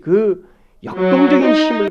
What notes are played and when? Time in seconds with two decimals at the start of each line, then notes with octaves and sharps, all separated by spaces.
0.98 F#3
1.45 D#4